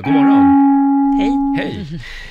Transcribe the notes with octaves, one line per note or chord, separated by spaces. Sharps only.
C#4 G5